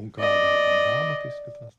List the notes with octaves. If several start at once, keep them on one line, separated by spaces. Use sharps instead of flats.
D5 D#5